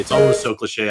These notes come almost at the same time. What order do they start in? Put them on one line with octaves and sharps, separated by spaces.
C5 D#5 A#4 G#4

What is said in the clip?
It's almost so cliche.